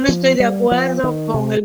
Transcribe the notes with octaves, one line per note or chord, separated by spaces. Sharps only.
F3
G3
F3
D#3
C3